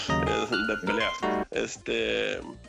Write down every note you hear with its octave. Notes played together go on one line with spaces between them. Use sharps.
D#2 C#3 F#3 D#5 A#5
G#4
F6 F#6
A#4 B4
C6
G3 A3 D#4 F#4